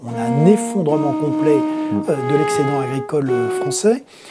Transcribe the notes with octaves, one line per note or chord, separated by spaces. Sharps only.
A#3
D#4
D#4
G#4
F#4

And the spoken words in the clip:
On a un effondrement complet mm. euh, de l'excédent agricole euh, français.